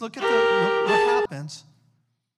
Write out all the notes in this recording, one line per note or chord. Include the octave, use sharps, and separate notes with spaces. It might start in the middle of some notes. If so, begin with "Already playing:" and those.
G4 A#4
G#4 A5